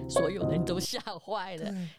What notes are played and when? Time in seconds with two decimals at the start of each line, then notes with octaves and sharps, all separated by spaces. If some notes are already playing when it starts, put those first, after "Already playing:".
Already playing: D2 C3 E3
0.16 C#5
0.41 D2 C3 E3 D#5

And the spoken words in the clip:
所有人都吓坏了，对。